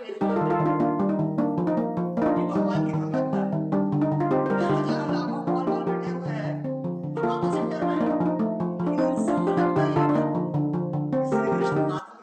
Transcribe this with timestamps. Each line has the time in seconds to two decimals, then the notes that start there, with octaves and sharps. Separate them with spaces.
0.21 G3 D#4 G4
0.29 A#4
0.36 F4 A4
0.41 D#3 A#4
0.50 F4 A4
0.60 D#3
0.65 D4 F4
0.80 A#3 D4 F4
0.99 G3
1.09 D#4
1.19 D#3
1.38 A#3 D4
1.58 F3
1.67 D#4
1.77 A#3
1.97 F3
2.17 A#3 D#4
2.26 D4 F4
2.36 F3
2.55 G3 D#4
2.75 D#3
2.94 D#3
3.14 C4
3.33 G3
3.52 D#3
3.72 G3 D4
3.92 D3
4.01 D#4
4.12 D3
4.20 F4
4.31 C4 D#4 G4
4.46 C5
4.50 G3 G4 A#4
4.61 F4
4.69 D3 D#4 G4
4.89 A#3 D#4
5.09 F3 D4
5.28 A#3
5.47 F3 D4 F4
5.67 A#3 D#4 G4
5.87 F3 G4 A#4
6.06 F3
6.25 D3
6.45 D3
6.64 C4
6.84 F3
7.03 D3
7.17 A#4
7.23 A#3 F4 A4
7.42 F3 F4
7.53 D#4 G4
7.62 A#3
7.82 F3 D4 F4
7.96 D#4
8.01 A#3
8.06 D#4
8.10 D4
8.20 F3
8.26 D#4
8.39 A3
8.60 F3
8.80 F3
8.87 D4
8.98 C4 D#4
9.17 A3
9.28 D4 F4
9.38 F3
9.47 G4
9.57 F3 D4 F4
9.76 D3 D#4 G4
9.96 D3 F4 A4
10.09 D4
10.15 A#3 D#4
10.35 F3
10.54 D3
10.73 F3
10.93 D3
11.13 C4
11.32 A3 G4 A#4
11.47 G4 A#4
11.52 F3
11.61 G4 A#4
11.72 D3 D#4 G4